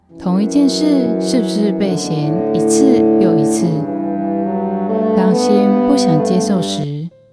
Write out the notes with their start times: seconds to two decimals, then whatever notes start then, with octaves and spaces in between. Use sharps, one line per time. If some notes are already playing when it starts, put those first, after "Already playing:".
0.11 F#2 E3
1.85 A2 D3
1.96 B2
2.07 A2
3.58 G2 C#3
3.88 E3
4.17 E3
4.46 F#3
4.89 A3
5.32 G2 B3
6.19 A3
6.48 G3